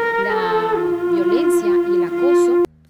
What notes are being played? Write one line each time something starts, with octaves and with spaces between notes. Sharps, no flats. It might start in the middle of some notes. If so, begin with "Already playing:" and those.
Already playing: A#4
A4
F4
F4